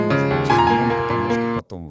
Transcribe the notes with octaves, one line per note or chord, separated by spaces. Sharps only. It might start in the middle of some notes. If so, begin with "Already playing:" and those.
Already playing: F3 G#3
C#3
D#2
A#2 G#5
A#5
A#3 G#5
A#3
A#2
A#3